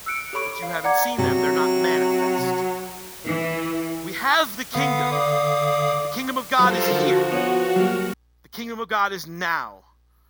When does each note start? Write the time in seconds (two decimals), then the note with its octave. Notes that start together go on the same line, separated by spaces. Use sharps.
0.06 E6 F#6 C#7 D7
0.33 G4 A4 C#5 B5 C#6 D7
0.63 F5
0.84 D5 F#5 A#5 D6 G#6
1.18 C3 F#3
3.26 E3
4.74 D3 B3 F5 D#6
5.11 D5
6.59 G2 F3 F#3 A4 A#4 C5
6.90 D3 F#4
7.32 B3 C#5
7.76 F#3 G3 A#3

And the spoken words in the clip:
but you haven't seen them. They're not manifest. We have the kingdom. The kingdom of God is here. The kingdom of God is now